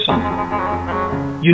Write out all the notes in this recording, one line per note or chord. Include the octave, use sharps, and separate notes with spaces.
F2 G#3
G#3
F2
G#3
F2 G#3
F#3
G#3
F2
F3
F#3 G#3
C#3